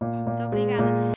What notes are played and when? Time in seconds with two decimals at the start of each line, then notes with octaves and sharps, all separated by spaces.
0.01 A#2
0.27 A#2
0.52 G#3
0.78 A#2